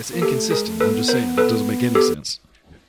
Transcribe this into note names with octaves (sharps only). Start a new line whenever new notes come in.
A#3
G4 A4
A3
G#3 G#4 A#4
A3
A#3 A4 B4
B3
A#4 C5
A4 B4
G4 A4